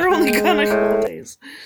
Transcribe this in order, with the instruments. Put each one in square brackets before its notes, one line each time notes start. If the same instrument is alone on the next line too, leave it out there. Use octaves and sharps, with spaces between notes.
[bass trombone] G#3 [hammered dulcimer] G5
[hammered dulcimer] A2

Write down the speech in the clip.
we were only gone a couple days.